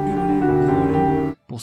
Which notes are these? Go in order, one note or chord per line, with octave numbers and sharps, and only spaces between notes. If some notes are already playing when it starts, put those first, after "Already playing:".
Already playing: D2 G4
D3
G4
D3
F#4
D2
F#2 G4
D#3
G4
D#3